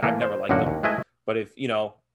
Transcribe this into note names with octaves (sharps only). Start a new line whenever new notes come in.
E3 A3 A#3
C5
A1 F#2 D3 A#3 F#4 F#5
D#2
G#3 A3 E4 B4 D#5 G#5